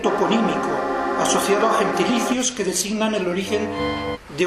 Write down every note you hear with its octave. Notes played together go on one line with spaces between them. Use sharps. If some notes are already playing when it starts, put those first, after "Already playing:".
G#3 C4 C#4 F4 G4
G2
D2 B4 C6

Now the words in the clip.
toponímico, asociado a gentilicios que designan el origen de